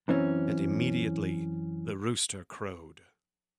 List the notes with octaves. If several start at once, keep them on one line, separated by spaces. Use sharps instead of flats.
F#2 E3 C4 C#4